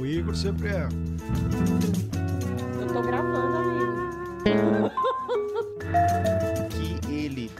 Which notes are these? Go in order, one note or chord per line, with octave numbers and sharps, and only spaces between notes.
E2
B1 E2
G2 F3 G3
B2
F4
A2 G#3
C6
G#4
F5
E5